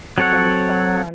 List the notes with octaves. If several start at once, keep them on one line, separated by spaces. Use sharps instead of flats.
F#3 C4 A4 C#5 F#5